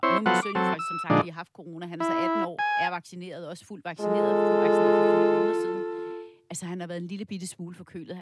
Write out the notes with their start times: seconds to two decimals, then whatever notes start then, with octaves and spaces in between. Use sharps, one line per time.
0.03 C4 E4 C5 C#5
0.26 F#3 B3 F4 A4 C5 F#5
0.43 D6
0.55 F#3 C4 A4
0.79 E6
1.10 A#2 D3 F3 G#3 D4 D#4
2.00 E4
2.59 G#5
4.01 G#3 F4 A4